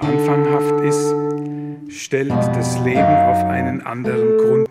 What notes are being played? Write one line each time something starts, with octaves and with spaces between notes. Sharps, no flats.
D3 D4 D#4 A4
F2 G#2 B2 G3 B3
F#2 F#3 A#3 D#4 F5
A3